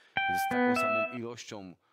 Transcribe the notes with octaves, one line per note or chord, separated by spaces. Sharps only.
G5
B3
E5